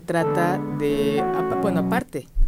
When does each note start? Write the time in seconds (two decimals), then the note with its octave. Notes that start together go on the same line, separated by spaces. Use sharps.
0.21 D3 G#3 B3 A4
0.85 E3 A3 C#4
1.18 F#4
1.49 B2 F#3 C#4